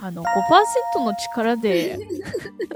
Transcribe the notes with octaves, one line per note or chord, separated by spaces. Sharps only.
F5 A#5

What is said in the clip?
あの、5%の力で、